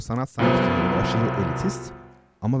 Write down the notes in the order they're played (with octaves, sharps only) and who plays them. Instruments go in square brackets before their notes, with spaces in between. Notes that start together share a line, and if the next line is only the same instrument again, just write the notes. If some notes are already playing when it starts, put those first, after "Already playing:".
[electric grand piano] C2 F2 C3 F3 F#3 B3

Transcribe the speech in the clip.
Sanat sanat içindir. O da aşırı elitist. Ama